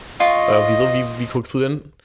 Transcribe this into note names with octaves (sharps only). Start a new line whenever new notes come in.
F4 D#5 C#6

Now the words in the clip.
Äh, wieso? Wie, wie guckst du denn?